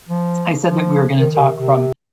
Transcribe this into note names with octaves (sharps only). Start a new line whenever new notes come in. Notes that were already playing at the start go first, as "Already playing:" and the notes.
F3
F3
D#3
C3
C3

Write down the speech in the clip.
I said that we were going to talk from